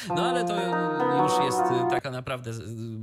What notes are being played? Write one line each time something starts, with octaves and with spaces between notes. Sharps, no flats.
F3
A#4
D#4
B3
F#3
F#4
F4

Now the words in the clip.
No ale to już jest taka naprawdę